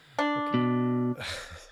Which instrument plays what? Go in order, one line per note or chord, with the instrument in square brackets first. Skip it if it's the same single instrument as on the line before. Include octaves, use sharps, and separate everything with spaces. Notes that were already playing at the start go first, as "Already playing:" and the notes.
[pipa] D4
[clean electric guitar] B2